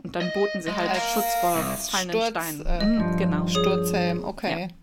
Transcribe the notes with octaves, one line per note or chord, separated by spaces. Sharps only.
D#5
G#3 D#5
F5 A#5
C2
D#5
G2 F3
G#4 C#5 D#6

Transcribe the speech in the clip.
Und dann boten sie halt Als Schutz vor fallenden Sturz, Steinen. äh, mhm, genau. Sturzhelm, okay.